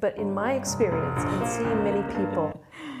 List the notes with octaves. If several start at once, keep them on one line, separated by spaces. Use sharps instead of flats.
G1
G3
F1
F1
A#1
A#3
C#2
A#3
G2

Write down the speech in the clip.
But in my experience and seeing many people,